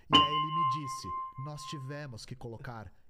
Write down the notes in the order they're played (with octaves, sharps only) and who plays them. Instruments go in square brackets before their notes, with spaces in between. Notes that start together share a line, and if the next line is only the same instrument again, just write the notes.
[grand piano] C6 F7 F#7